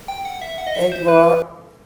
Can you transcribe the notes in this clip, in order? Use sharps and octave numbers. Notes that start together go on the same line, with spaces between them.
G5
F#5
E5
F#5
D#5
E5
C5
B4